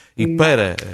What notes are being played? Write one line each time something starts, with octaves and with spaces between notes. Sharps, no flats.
E3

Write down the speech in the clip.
e para, eh,